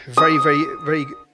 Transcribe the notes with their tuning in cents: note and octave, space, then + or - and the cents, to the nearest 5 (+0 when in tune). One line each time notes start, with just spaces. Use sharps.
D#6 +5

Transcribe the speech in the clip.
Very, very, very.